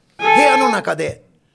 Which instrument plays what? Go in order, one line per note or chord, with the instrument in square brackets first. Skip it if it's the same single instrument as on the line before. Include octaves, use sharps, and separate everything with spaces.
[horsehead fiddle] A4 G#5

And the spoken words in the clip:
部屋の中で、